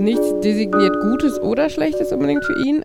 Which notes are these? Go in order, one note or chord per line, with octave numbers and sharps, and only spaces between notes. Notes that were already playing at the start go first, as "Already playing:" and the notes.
Already playing: D4 F4 G#4 D5
D4 F4 G#4 D5
D4 F4 G#4 D5 D#6 F#6
F#4 D5
F#4 D5
F#6
F6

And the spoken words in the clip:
nichts designiert Gutes oder Schlechtes unbedingt für ihn,